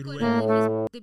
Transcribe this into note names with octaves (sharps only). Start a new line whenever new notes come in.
A2 A#3
A3